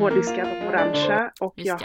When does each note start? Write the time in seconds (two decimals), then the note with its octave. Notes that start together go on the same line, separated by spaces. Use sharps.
0.10 A#3 A#4
0.27 F4
0.44 F4
0.61 G#3
0.77 D4 D5
0.94 D3 D5
1.02 C5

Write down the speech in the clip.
hårddiskar, de orangea, och Just jag det.